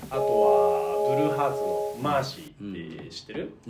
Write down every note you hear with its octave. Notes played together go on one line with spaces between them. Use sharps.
G#4 C#5 D#5 G#5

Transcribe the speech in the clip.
あとはブルーハーツのマーシーって知ってる、